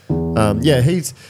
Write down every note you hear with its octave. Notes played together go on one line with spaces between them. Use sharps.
E2